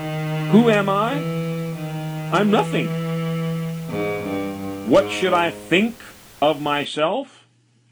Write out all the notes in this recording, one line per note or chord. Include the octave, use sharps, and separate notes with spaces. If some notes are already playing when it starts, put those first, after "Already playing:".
Already playing: D#3
E3
D#3
E3
G#2
G2
G2
G#2